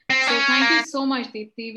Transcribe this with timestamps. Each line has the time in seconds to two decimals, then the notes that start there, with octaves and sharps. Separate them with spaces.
0.10 C4
0.27 C#4
0.61 A#3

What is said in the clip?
So thank you so much, Deepti.